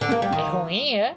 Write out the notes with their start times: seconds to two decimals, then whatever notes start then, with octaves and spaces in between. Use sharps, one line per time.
0.01 D3
0.12 A#3
0.22 G3
0.33 D#3